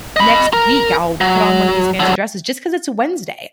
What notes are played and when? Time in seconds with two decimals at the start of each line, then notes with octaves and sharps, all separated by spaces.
0.16 D#5 B5
0.53 A#4
1.21 F#3
2.00 D3 F#3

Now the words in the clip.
next week I'll put on one of these fancy dresses just because it's a Wednesday.